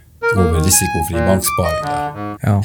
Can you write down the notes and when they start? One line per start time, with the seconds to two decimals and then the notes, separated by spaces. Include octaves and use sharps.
0.23 A#4
0.36 A#3
0.52 D#3
0.72 G#5
1.12 A#2
1.46 D6
1.64 D#5
1.81 D3
2.13 G#2